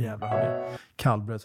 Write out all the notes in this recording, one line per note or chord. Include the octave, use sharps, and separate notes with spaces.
F#5
B2 C#5 E5